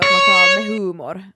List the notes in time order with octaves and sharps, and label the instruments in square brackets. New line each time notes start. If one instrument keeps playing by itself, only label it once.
[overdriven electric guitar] C#5